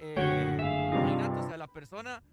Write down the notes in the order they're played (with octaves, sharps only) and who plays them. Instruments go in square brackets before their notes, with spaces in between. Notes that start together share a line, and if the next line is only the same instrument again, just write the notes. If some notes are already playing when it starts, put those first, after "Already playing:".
[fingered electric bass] F#1 D3 A3 [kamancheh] F#4 [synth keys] C#5 G5
[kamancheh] G#4 F5 [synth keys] E5
[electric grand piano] G2 C3 F4 [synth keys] G3 D#4